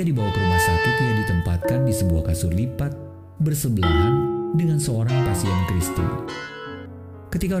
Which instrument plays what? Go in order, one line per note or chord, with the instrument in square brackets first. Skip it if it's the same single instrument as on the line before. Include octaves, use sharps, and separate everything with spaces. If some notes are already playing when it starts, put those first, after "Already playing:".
[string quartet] A4 A5
[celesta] E4 C#5
[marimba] G#3 E4 F4
[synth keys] F4 D#5 E5 G5 A#5 C6
F3 D#4
B4 C5 F5 A#5 B5 C#6
C#4 F#4 F5
A#3 C#4 E4 F#4
A4 B4 C6 E6 F#6 G#6